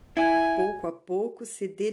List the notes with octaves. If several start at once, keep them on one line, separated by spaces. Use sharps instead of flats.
E4 G#5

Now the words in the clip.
Pouco a pouco se